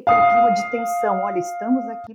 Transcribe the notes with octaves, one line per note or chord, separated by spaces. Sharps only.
F5 D#6 C7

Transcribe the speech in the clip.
aquele clima de tensão. Olha, estamos aqui